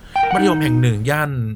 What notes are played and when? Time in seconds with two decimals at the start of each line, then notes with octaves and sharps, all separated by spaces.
0.16 G5
0.23 A#4
0.31 F#5
0.38 D#4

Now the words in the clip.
มัธยมแห่งหนึ่ง ย่าน